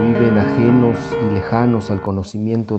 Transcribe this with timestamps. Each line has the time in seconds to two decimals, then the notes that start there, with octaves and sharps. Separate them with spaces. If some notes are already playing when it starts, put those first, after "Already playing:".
Already playing: D#2 G#2 A#3 A#4
0.15 G#3
0.41 C#3
0.68 D#2
0.94 C2
1.12 A#4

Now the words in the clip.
viven ajenos y lejanos al conocimiento